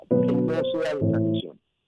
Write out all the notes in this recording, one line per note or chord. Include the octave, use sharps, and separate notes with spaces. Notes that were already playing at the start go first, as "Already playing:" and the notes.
B2 F#3 B4
C5
A2 E3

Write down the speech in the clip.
que no sea de transmisión.